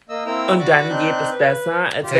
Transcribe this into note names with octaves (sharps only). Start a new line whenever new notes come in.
A#3 D#5 E6
A#3 C4 E4 G5 A#5 E6
F#4 D5 B5 C#6 D6
C4 D4 D#4 F#6 G6
B4
F4 G4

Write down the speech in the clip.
Und dann geht es besser, als wenn.